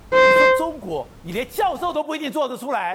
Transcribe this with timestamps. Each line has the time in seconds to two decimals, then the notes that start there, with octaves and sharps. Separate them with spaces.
0.14 C5